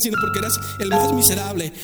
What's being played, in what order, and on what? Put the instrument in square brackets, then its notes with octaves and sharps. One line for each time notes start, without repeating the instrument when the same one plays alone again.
[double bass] G1 [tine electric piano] E6 F6
[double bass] G1 [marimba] G#4 F5 A5